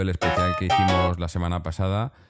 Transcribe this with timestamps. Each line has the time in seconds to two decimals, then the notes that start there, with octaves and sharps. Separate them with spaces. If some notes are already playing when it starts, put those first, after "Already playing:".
0.21 E3 F#3 F4 A4
0.37 D#5 A5
0.70 D#4 G4 E5 G5
0.88 C#4 E4 F#4 C#5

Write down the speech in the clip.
el especial que hicimos la semana pasada.